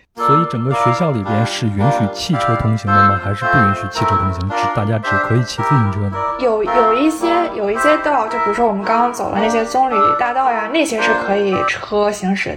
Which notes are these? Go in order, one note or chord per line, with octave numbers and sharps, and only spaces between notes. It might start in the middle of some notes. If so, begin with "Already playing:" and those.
A#3 F4 A4 D5
E4 A#4 D5 F5
G3 D4 F4
G3 A#3 D4 F4
E4 G4 D5 F5
F4 A4 C5
A3 C4 F4 C5
A3 C4 E4 A#4
D4 F4 A#4 D5
D4 G4 C5 E5
E4 G4 A#4
E4 A#4 D5
A3 C4 F4 A#4
G3 A#3 E4
E4 G4 C5 E5
E4 A#4 E5
A3 E4 A#4
A#3 D4 G4
D4 A4 D5
A3 E4 A#4
A#3 D4 F4 C5
C4 G4 D5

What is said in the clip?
所以整个学校里边是允许汽车通行的吗？还是不允许汽车通行？只大家只可以骑自行车呢？有有一些有一些道，就比如说我们刚刚走的那些棕榈大道呀，那些是可以车行驶。